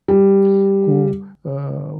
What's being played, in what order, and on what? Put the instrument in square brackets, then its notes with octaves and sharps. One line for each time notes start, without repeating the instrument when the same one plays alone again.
[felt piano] G3